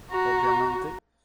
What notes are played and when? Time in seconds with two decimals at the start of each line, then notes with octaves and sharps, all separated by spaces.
0.10 F#4 A#5